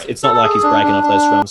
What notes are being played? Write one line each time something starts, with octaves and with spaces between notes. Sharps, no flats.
A4
A4
G#4
D4
D4
D4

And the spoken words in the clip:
rate. it's not like he's breaking off those scrums